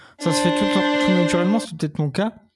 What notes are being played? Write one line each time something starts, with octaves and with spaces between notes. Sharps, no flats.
D4 C5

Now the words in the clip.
ça se fait tout, tout naturellement, c'est peut-être mon cas,